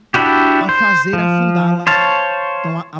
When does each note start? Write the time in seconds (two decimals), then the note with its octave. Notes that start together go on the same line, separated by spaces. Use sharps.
0.14 D4 E4 F#4 G4
0.69 C5
1.13 F3
1.87 C5 C#5 F5 A5